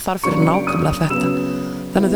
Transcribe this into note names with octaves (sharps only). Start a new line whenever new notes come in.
C#3 F#3 A#3 D4 C#6 C#7
C#7
D7
D#6 D#7
C#3 F#3 B3 E6 E7
G3 B3 E4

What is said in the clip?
þarf fyrir nákvæmlega þetta þannig að